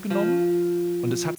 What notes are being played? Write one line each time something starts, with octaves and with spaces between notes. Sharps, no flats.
F3